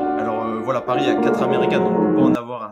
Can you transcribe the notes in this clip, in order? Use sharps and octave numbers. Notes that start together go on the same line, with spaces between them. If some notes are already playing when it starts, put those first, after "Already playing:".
Already playing: D4 F4 F#4
F#4
D4 F4
D4 F4
A#3
G#3
F#3
F3 G#3
F#3
G#3
D#3 F#3
B2 D#3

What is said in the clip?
Alors euh, voilà, Paris a quatre Américains, donc on ne peut pas en avoir un